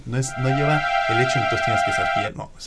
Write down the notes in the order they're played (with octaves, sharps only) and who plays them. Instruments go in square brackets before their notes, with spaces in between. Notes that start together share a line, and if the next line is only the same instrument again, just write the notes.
[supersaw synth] E5 F5 G5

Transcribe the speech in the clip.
no es no lleva el hecho en que entonces tienes que ser fiel, no, es